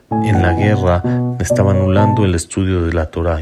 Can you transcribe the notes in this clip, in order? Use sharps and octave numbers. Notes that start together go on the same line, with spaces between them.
A2 G#5
E3 F#5
G#5
B2
F#5
B2
B2 D5
C#5
B2 A5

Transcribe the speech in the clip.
en la guerra estaba anulando el estudio de la Torah.